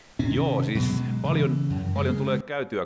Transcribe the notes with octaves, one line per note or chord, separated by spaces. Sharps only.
C3 D#3 C4 C#4
B2 F#3 G#3
C#3 E3
F#2
C#3 G#3